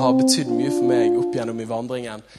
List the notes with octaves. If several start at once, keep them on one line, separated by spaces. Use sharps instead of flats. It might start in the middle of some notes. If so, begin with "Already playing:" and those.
Already playing: C4
D4 F4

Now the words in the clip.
har betydd mye for meg opp gjennom i vandringen,